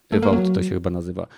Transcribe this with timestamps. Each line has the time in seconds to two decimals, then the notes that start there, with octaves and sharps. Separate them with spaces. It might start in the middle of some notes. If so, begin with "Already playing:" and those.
0.12 A3
0.22 A#3
0.33 F#3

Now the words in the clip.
Evout to się chyba nazywa.